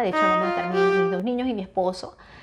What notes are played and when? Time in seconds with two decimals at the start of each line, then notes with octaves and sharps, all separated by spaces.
0.13 D#4
0.43 F4
0.73 G4